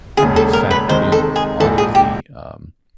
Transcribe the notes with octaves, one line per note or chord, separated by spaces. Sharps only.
E1 D#2 C#3 G#4
A4
A#4
B4
C3 D#3 G#3 C5
A4
G#4
A#1 G#2 E3 A4
G#4
G4